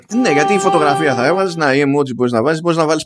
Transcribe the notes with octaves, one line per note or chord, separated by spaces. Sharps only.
G4 G5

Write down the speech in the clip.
Ναι, γιατί η φωτογραφία θα έβαζες, να η emoji μπορείς να βάζεις, μπορείς να βάλεις